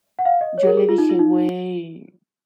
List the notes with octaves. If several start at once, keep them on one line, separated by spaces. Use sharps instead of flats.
F#5
F5
D#5
C#5
G#4
A#4
G#4
F4
D#4
F4
D#4